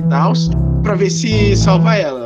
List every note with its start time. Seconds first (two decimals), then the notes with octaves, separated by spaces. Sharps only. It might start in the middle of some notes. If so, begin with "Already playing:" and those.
Already playing: E3
0.47 C2 C3
1.32 A1 A2
1.61 E3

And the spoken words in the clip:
tal, pra ver se salva ela.